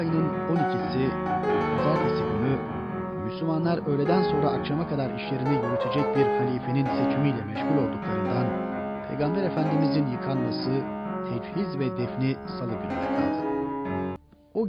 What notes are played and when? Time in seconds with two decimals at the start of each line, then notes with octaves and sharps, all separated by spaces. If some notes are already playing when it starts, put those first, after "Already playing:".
Already playing: E1
0.09 F#3
0.33 F#3
0.56 F#3 F#4
0.79 D#2
1.03 F#3
1.26 D#2 F#4
1.43 G#4
1.49 D#2
1.61 A4
1.72 F#3
1.78 C5
1.96 D#2 A4
2.19 E1
2.43 D#2
2.66 E1
2.89 F#3
3.12 F#3
3.36 F#3
3.59 E1
3.82 F#3
4.05 D#2 G#4
4.29 F#3
4.52 D#2
4.76 C#2
4.99 C#2
5.22 E3
5.45 C#2 A4
5.63 C#5
5.69 C#2
5.80 C5
5.92 C#2
5.98 A4
6.15 C#2 G#4
6.39 C3
6.62 E3
6.85 C#2 C#4
7.09 C3
7.32 C3
7.55 C#2 C#4
7.78 C#2
8.02 F#3
8.25 C#2 C4
8.48 C#2
8.72 C#2
8.95 C#2
9.19 C#3
9.42 C#2
9.57 C4
9.65 C#2 C#4
9.88 C#2
10.12 F#3
10.35 C3 D#4
10.59 C#2
10.82 C#2
11.05 F#3
11.29 C#2
11.52 F#3
11.75 F#3
11.98 C#2
12.22 C#2
12.45 F#3
12.69 C#2
12.90 C#2 C4
13.02 C#4
13.15 E3 D#4
13.38 C#3
13.61 C#3
13.85 F#2